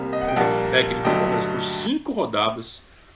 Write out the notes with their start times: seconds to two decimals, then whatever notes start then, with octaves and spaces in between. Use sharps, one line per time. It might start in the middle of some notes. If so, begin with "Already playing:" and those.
Already playing: C2 C3 G3 A#3 A#5
0.13 D#5
0.21 F#5
0.28 G5
0.36 A#1 A#2 G3 A#3 F#5 A5
1.05 G2 D3 F#3 A3 D#5 G5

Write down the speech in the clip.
como técnico do Palmeiras por cinco rodadas.